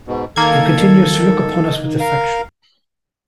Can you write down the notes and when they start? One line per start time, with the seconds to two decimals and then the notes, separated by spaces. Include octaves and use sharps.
0.07 G#2 B2
0.36 D#3 A#3 A4 G#6
2.00 A#4 F5